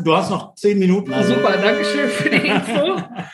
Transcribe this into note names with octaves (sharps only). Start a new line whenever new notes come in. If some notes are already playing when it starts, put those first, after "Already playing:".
G#3 D5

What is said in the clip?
Du hast noch 10 Minuten. Also. Super, danke schön für die Info.